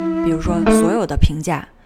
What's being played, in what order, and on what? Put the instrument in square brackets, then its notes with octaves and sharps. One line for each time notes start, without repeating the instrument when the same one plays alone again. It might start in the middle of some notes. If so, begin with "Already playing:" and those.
Already playing: [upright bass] F#3 [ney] E4
[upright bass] G#3 [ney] D#4
[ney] E4
[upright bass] A3 [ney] D#4
[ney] E4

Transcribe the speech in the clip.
比如说所有的评价，